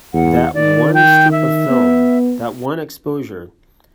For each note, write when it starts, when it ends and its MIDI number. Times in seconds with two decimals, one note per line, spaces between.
0.14 0.46 40
0.14 0.50 78
0.54 1.69 51
0.54 0.91 74
0.94 1.31 79
1.31 2.18 76
1.69 2.39 59